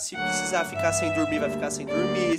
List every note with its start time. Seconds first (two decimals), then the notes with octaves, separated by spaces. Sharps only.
0.13 D2 D3 F#3 A#3 F#5
0.71 G2 E3 B3 E5
1.29 D2 D3 G3 A#3
1.86 D2 D3 G3 A#3 D5